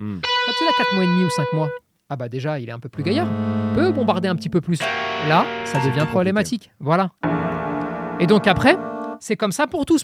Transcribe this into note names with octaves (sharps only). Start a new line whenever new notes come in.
B4 B5
G#2 A3
A#3 F#4 G4 C#5 E5
A5 A#5
A5
A#1 E2 A3 A#3 D4